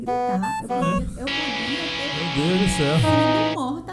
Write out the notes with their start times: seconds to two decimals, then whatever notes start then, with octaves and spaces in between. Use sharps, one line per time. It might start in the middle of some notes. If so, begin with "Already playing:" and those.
0.07 B3
0.43 A5
0.70 B3
0.82 C#5
1.27 E3 C#4
3.04 D#4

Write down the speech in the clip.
gritar. Eu, podia, eu podia ter Meu Deus do céu. sido morta